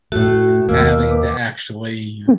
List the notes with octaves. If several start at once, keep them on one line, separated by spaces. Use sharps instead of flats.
A2 A3 F#4
D#2 A#3 E6
B4 D6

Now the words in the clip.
having to actually